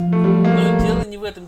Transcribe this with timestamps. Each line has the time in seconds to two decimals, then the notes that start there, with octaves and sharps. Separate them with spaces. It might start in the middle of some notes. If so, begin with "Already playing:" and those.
Already playing: F3 F4
0.13 A3
0.24 G3
0.45 A#3
0.51 A3
0.79 F3